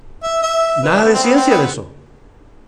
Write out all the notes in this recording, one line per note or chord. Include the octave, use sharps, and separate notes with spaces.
E5
E5
B4
D4
B3
C4
B3
C4
B3